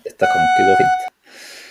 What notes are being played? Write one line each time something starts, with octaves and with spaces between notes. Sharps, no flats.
F#5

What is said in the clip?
Dette kan ikke gå fint.